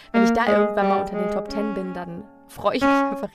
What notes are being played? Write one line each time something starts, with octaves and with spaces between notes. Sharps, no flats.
A#3
G#3
G3
G#3
C#4
C#4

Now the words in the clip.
Wenn ich da irgendwann mal unter den Top 10 bin, dann freue ich mich einfach